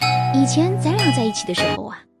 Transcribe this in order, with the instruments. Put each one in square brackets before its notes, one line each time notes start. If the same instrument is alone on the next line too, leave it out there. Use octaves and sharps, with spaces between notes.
[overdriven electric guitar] B1 [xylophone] F#5 G#5 E6
[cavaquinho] E5 [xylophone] G#5 F#7
[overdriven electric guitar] F#2 D3 [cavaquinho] G#4 D#5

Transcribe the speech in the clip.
以前咱俩在一起的时候啊。